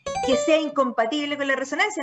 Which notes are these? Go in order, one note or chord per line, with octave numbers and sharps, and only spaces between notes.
C#5
G5
B4
D5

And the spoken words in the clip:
que sea incompatible con la resonancia.